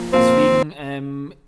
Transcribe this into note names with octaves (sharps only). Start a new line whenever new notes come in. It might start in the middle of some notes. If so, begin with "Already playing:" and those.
Already playing: F3 A#3
F3 A#3 C4 F4 A#4